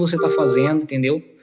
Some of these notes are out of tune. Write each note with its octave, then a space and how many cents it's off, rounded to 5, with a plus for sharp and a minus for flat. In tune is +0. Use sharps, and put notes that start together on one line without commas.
G4 +0 A#4 +0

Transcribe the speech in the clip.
você está fazendo, entendeu?